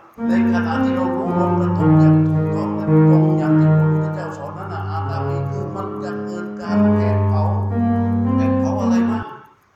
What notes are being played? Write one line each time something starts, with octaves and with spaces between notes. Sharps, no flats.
G2 A#3
C4
G2 F3
D#3
G#2 D#3
D#3
G2 D#3
G2
C#3
G#2
G2 G#3
G2 A#3
C4
G2 A#3